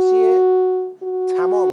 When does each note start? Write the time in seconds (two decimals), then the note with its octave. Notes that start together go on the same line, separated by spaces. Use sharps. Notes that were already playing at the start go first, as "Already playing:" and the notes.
Already playing: F#4
1.03 F#4